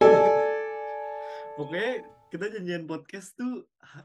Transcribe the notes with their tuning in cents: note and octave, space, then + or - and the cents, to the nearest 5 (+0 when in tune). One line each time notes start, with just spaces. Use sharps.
A4 +0 D5 +0 G#5 +0